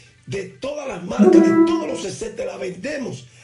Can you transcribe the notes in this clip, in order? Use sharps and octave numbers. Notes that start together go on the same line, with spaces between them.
G#3
F#4
E4